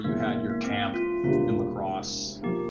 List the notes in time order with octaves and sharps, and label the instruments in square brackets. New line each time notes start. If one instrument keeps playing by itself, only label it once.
[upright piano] E1 E2 E3 [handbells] A#3
[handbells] A#3
A#3
C4
F4
[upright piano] E1 D2 C3 G3 A#3 [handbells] F4
[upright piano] F3 A#3 [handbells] G4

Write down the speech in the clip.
you had your camp in La Crosse.